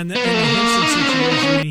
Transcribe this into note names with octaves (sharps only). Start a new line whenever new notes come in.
B3
A#3
A3
A#3
D#4
D4
C#4
C4
B3
D#4
C#4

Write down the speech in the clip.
and the, and the Hinson situation. I mean,